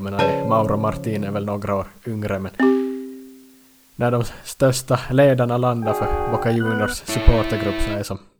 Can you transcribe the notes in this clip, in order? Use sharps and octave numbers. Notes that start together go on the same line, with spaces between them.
C#3 F3 C#4 G#4 B4 C5 D5 A5
C4 G4
D4 F#4 G#4 G5
B3 F#6
E4 C#5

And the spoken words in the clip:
men Mauro Martin är väl några år yngre. Men när de största ledarna landar för Boca Juniors supportergrupp så är som